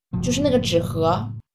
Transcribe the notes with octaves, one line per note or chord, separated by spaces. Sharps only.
F#1 A2 F3 F#3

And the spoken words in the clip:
就是那个纸盒，